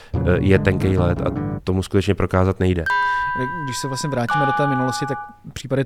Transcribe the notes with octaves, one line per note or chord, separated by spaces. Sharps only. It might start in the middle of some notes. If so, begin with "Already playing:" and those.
E2 A#2 C#3 F#3
F1 G2 D3 G#3
D1 A1 E2 G#2
E1 A#2 D3
C2 F2 C#3
A1 G2 D3
B5 G6
G#5 D6 F#6